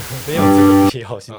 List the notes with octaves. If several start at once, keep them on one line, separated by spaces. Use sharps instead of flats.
G2 G3